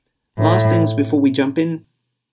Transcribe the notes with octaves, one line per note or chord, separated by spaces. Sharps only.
A2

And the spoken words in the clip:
Last things before we jump in,